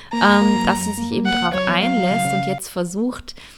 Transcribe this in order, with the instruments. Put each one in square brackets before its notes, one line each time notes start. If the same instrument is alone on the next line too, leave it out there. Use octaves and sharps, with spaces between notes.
[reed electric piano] A#3 [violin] A#5
[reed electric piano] F#2
A#3
F#3
F#2
F#2
A#3
A#3
[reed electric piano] C#2 [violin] F#5
[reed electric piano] C#2
[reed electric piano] F#3 [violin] C#5
[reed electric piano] B3
[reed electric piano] F#3 [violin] F5
[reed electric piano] F#3
C#3
C#3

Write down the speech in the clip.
ähm, dass sie sich eben darauf einlässt und jetzt versucht,